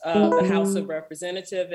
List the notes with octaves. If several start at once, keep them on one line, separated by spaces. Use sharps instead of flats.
G#3
E4
B4
F#3
G3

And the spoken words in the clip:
of the house of representatives